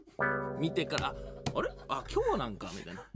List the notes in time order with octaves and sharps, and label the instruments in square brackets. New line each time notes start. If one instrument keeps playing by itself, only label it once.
[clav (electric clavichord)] C#2 G3 B3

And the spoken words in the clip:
見てから、あ、あれ？あ、今日なんかみたいな。